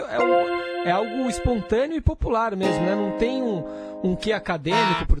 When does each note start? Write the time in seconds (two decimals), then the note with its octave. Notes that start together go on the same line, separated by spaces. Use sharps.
0.19 F4 C5 F5
2.63 G#3 C4 D#4
4.71 E3 A3 A#3 A#5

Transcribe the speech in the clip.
é, um, é algo espontâneo e popular mesmo, né? Não tem um, um que acadêmico por